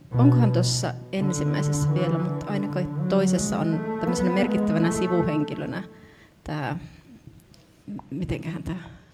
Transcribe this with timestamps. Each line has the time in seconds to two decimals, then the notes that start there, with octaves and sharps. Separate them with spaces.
0.12 B2
1.19 D3
1.92 E3
2.28 D3
3.01 F#3
3.36 G#3
3.72 A3
4.09 B3
4.45 G#3
4.81 A3